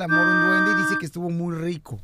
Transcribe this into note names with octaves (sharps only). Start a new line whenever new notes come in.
D#4 D6 G6